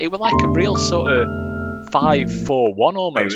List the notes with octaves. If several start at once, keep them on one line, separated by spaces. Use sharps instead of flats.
A#5
F1 E2 D3 C6
D6
F6
E6
A#1 A2 F3 A#3 E4